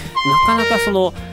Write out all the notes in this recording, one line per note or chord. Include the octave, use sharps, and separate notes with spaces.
C6
A#4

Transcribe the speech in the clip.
なかなかその